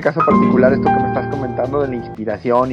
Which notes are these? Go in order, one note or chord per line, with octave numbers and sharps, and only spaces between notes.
D#6
A#1 A#2 G3 C6
G5